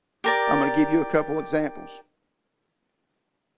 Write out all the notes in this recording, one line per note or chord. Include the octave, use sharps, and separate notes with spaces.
G4 A#4 D5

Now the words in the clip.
I'm going to give you a couple examples.